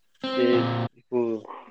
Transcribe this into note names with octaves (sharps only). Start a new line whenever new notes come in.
C4
A#2